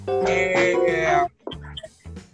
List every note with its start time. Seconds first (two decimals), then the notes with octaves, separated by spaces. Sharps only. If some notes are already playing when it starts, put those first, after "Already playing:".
0.08 G4 C5 F#5
0.21 F#3 A4 F5
0.55 F4 A#4
0.74 F#4 B4 B5
1.08 F4 F#4